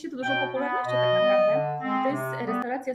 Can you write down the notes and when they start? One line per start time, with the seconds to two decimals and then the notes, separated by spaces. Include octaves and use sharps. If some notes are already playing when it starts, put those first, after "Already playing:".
0.22 B2 G5
0.54 B3
0.85 B2 D#5
1.17 G3 B3
1.48 D3
1.80 G#3 C4
2.10 C3
2.42 G3 B3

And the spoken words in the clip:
się to dużą popularnością tak naprawdę. I to jest restauracja